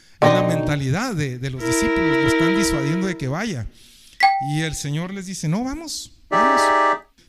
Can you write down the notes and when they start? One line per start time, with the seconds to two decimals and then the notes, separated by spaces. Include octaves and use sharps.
0.22 B2 D3 C4 D#4 D#5
1.60 E4 A#4
4.20 G5 B6
6.32 D#4 G4 G#4 D5 E5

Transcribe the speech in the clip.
es la mentalidad de, los discípulos, lo están disuadiendo de que vaya. Y el Señor les dice, no, vamos, vamos.